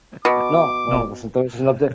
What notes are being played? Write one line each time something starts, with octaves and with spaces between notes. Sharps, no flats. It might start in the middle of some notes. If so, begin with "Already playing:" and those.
B2 D6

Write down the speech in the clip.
No, bueno, pues entonces no,